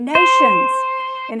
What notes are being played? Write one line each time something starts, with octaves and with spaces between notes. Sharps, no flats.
C5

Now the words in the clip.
nations. In